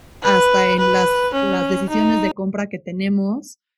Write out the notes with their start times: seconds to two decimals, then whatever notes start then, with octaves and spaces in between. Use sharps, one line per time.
0.23 B4
0.78 B4
1.34 C#4
1.89 D#4